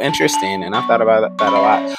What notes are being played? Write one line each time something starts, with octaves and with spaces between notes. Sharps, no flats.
D4 A5
D4 G#5
A5
D4
F#3
B3 C#6
F#3
F#3
F#3
C#4 C#6
B5
C#4 E5
D5
C#4 C#5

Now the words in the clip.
interesting? And I've thought about that a lot.